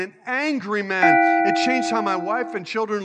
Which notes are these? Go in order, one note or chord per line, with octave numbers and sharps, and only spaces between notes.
E4 F5 G5 F#6 B6 D7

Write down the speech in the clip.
an angry man, it changed how my wife and children